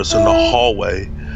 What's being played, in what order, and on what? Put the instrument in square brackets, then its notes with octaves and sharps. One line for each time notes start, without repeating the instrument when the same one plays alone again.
[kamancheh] E4